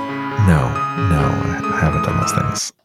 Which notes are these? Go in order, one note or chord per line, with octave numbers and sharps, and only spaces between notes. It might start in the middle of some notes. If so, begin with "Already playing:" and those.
Already playing: A2 C#4 B5
C#3
C#3
C#3
C#3 D#6
C#3
G#3
G#3
A3 D#6
E3
D#6
G#2
E6
G#2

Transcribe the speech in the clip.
No, no, I haven't done those things.